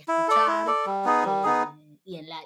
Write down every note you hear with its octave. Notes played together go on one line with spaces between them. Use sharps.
E4
A4 D5
E4
A4 D5
G3
B3 D#4 G#4
G3
B3 D#4 G#4